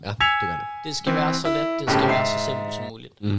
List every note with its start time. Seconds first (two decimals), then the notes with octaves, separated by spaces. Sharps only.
0.20 G#5 E6 G#6 B6 C#7 F7
1.07 E3 C4
1.45 E4
1.87 G1 A2 C#3 G4 A5
2.08 G#2 E5 C7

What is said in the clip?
Ja, det gør det. Det skal være så let, det skal være så simpelt som muligt, mm.